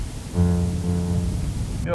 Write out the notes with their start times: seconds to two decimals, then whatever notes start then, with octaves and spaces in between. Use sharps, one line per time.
0.34 F2
0.81 F2